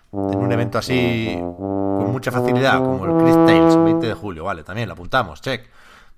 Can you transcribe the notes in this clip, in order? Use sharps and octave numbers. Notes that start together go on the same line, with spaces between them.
G2
F2
F2
G2
B2
C3
E3